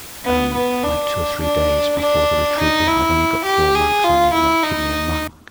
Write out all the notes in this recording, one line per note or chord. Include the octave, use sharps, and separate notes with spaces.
B3
B3
D4
D4
D4
D#4
E4
G4
G#4
F4
E4
D#4